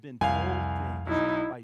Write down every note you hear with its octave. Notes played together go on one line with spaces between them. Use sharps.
C2 F2 F5 G#5
B1 D#4 E4